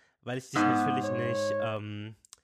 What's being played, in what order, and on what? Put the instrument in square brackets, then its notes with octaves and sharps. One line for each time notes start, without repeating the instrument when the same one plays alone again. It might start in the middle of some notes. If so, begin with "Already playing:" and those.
[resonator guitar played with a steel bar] G#2 [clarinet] B3
[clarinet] C#5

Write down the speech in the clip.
weil ich dich natürlich nicht ähm,